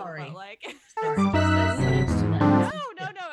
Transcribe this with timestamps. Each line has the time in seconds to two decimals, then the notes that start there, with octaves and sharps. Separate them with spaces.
0.97 A4
1.16 G2 G3 D6
1.33 F#2 D#4 E5 E6 F#6 B6
1.77 G1 C3 F#3 B6
2.07 E2 G#2
2.40 G#2 D3 F3 G3 C4 D4